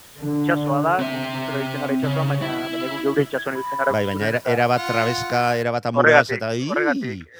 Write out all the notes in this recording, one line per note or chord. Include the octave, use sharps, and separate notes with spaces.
D3
C4 E5
C#3
E4
G#6
B5
F4 F#5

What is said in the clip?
itxasoa da, gu gustura biltzen gara itxasoan, baina, baina gu geure itxasoan biltzen gara. Bai, baina era, era bat trabeska, era bat amuraz, eta ii, horregatik,